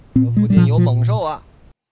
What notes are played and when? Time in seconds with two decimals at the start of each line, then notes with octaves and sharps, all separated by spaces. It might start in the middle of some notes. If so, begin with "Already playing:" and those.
0.15 A#2 C4
0.37 G#3
0.50 G3
0.57 A#2 F3
0.78 F3